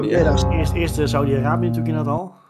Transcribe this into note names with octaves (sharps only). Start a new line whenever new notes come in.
C2 F#2
A#2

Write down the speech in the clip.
Middags. Eerst, eerst eh, Saudi-Arabië natuurlijk inderdaad al.